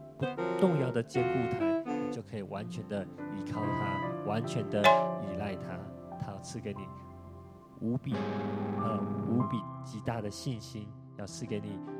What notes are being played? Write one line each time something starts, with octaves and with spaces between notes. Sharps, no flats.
B3 C5
F3 F#3 C4 A#4
F2 F4 F#4
E4
D3 F3 B3
C3 D#4 B5
C#5 E5 G#5 C6
G#2 G3 B3 G#4 C#5